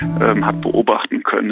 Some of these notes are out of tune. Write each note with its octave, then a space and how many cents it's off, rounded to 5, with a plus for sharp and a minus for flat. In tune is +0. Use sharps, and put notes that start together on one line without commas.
E3 +0 D4 +0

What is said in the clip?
ähm, hat beobachten können.